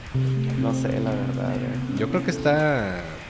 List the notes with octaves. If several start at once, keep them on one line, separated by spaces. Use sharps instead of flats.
C3
A3
C4
C4
B3
C3
B3
B3
C#4
E4
A4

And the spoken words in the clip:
no sé, la verdad, ¿eh? Yo creo que está...